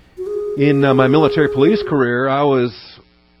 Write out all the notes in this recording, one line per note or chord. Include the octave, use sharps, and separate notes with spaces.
F#4
G#4
G#4
F#4